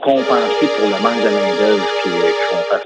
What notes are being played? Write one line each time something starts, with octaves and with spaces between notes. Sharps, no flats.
G#4 A#4 D5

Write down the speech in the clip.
compenser pour le manque de main-d'œuvre qui, font face